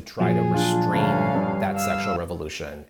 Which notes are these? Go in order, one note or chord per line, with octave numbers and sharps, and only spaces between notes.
A#2 F3 F#3 G#4
D4 F4
D2 C#4 F5
G2
F5 E6